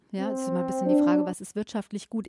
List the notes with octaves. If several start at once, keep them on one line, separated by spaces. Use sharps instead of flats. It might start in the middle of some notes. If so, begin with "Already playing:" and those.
C4
D4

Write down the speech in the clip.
Ja, es ist immer ein bisschen die Frage, was ist wirtschaftlich gut?